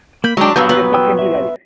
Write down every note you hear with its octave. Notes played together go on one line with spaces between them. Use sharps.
A#3 B5 G6
F#3 G#3 D4 G5
G2 A#2 F#3 B3 E6 G6
B3 B4
G5 D#6 E6
E5